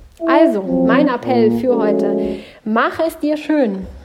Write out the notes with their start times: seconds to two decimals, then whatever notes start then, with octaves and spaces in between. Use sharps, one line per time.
0.21 E4 E5
0.67 F3 F#3 C4
1.23 A#2
1.69 F3 G#3 A3 C#4 F#4 A4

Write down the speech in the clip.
Also, mein Appell für heute, mach es dir schön.